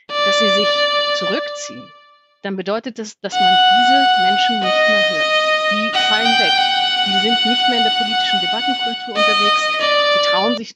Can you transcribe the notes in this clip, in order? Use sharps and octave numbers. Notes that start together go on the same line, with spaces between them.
D5
F#5
D#5
F#5
G5
F#5
D#5
D5